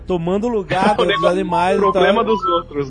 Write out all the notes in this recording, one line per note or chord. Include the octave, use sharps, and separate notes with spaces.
G#5
C5
C#6
D#4
A5
A4
C6
D5
B4
B5
E6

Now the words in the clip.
tomando o lugar dos negócio- animais. Problema então... dos outros,